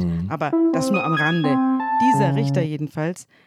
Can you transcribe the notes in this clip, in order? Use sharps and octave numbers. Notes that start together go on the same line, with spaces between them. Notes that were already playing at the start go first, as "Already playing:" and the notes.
E4
C4
D#6
G#6
C4
A5
C#3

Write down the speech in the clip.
Mhm. Aber das nur am Rande. Dieser Richter jedenfalls